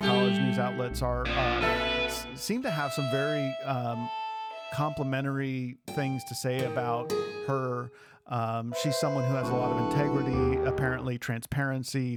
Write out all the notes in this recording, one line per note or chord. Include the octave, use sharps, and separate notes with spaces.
G3 A3 G4
A#1
A#2 F3 D4
A#2 A4 B4 E5
E5
A4
E5
G5
D#3
G#4
B4 C5 E5
D1 E4 F#4 A4 B4 C#6
D#2 G4 G#4